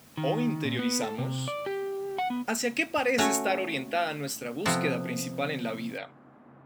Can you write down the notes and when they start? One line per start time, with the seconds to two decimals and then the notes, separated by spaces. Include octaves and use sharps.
0.17 D#3
0.64 A#2
0.79 B3
1.02 A4
1.18 C3
1.48 D5
1.66 G4
2.18 F#5
2.30 B3
3.18 A3 C#4 F#4 C#5
4.65 C3 F3 B3 A4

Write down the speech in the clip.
o interiorizamos? ¿Hacia qué parece estar orientada nuestra búsqueda principal en la vida?